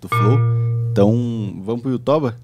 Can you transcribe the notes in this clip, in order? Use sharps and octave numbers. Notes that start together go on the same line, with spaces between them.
A#2